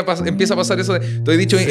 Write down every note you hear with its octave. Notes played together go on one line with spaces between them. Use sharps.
F2
G2
A2
A#2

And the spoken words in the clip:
a empieza a pasar eso. De, te he dicho en-